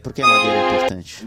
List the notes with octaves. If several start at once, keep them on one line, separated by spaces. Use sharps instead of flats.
C4 F4 G#4 D#6